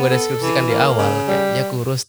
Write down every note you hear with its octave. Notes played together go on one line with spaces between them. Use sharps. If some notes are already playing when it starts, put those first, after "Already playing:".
Already playing: B3
A4
E3
A#3
C#3
G3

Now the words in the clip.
gue deskripsikan di awal kayak ya kurus